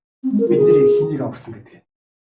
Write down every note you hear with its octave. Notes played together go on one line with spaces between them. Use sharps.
C4
G#3
A#4
F4
G#4